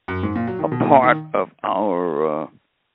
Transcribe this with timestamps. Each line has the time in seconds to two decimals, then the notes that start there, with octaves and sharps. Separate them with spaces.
0.08 F#2
0.23 G#2
0.36 A#2
0.47 F#3
0.59 D#3
0.72 B2
0.87 A#2
1.03 D#3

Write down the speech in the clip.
a part of our uh,